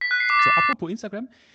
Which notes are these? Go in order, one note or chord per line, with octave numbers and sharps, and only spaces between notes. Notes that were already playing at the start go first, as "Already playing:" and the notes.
B6
F#6
C7
D6
A6